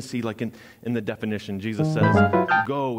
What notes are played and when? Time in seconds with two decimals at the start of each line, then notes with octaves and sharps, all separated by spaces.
1.79 D#3
2.01 A2 E3 E4 B5 G6
2.14 G2 G#3 G#4 F5 F6
2.33 F#3 E4 F4 B4
2.48 G5 A5 D#6 F6 G6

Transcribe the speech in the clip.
to see, like in, in the definition, Jesus says, Go